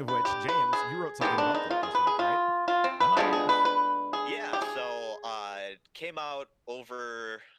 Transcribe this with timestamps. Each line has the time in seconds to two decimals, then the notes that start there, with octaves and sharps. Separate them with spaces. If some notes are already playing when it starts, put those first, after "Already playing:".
Already playing: D3
0.08 B4
0.25 G4
0.49 B4
0.73 G#4
1.21 D#3 G#3 B3 G4
1.38 D4
1.55 D#4
1.71 F4
1.83 G#4
1.95 B4
2.07 G#4
2.19 F4
2.68 F4
2.84 C4
3.00 B4
3.17 D3 F3 G#3 B3 G#4
3.33 G#4
3.49 B4
3.65 B4
4.13 G#4
4.53 G4
4.62 G#4